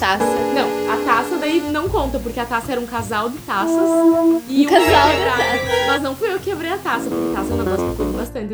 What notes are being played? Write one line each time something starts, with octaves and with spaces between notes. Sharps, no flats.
A#3 D4 G#4 A#4 B4 D5 G#5
E4
G#4 A#4 C#5 E5 A#5 E6
C4 D6 B6
A#4 B4 G5 G#6 B6
A1
E2
G#1
G2
F#3
F2
D2
B1